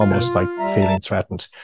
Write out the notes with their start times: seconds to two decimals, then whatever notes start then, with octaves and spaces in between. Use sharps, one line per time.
0.01 F4
0.59 G3 E5 A#5
0.82 A5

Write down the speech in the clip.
almost like feeling threatened.